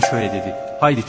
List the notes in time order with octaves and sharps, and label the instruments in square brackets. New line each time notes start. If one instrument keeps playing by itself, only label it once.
[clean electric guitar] C#5 E5 F5 G5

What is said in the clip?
şöyle dedi. Haydi